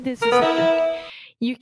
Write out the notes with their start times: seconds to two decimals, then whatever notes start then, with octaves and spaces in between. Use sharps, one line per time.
0.22 A#4
0.32 B3
0.42 E4